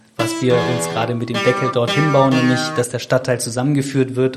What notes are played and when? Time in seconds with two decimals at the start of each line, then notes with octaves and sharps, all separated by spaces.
0.19 E4
0.50 E2
1.34 G3
1.87 G3
2.31 D#3